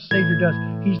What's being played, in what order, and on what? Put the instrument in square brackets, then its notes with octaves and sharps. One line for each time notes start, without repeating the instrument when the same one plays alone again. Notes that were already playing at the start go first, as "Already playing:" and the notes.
[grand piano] A2 [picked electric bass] E3 [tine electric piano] G#6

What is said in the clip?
Savior does. He's